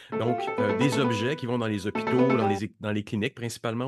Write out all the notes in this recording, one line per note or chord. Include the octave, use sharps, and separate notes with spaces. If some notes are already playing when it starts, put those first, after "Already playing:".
A3 A4
F4
G4
A4
B3 B4
A3 A4
B3 B4
A3 A4
B3 B4
A3 A4
A3 A4
B3 B4
A3 A4
G3 G4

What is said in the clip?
Donc des objets qui vont dans les hôpitaux, dans les dans les cliniques principalement principalement